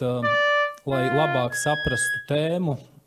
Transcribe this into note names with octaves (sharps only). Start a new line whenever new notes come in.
D5
F4
G#6